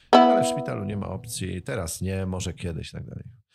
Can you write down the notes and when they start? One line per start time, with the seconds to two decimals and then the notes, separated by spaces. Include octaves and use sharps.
0.13 B3 E4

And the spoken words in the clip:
ale w szpitalu nie ma opcji, teraz nie, może kiedyś i tak dalej.